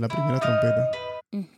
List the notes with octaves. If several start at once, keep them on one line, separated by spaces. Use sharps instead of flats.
E4
D#4 D#5 D#6 F6
B4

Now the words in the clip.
la primera trompeta